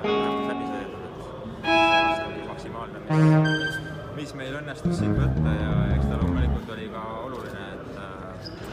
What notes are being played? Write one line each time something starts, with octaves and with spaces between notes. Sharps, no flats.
G#3 A#3 C#4 F#4
E4 G#5
D#3
G6
F3
G#2
C2
D#2
D#2
B1
C#2
F2
C#2